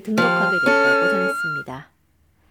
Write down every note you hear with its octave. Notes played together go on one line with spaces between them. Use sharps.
D#2 F3 F6
C#4 A4